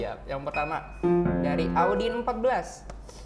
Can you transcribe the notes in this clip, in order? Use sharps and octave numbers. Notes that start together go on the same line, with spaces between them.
D#7
F3
F2
B4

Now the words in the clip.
Siap. Yang pertama dari Audin 14.